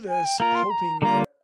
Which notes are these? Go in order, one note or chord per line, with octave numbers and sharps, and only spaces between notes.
G#5
G5
A#3 F4 A#4 A#5
C6
A#5
D3 G3 A#3 F4 A#5